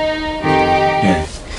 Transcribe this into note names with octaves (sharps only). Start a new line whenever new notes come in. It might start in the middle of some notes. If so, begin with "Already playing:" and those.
Already playing: D#4
F2 D#3 D#4 G4